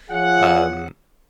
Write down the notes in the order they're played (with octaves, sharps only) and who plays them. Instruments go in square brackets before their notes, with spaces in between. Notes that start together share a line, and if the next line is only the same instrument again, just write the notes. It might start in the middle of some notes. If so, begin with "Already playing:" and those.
[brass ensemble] F3 F4 G#4 C#5 F#5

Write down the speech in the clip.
Um,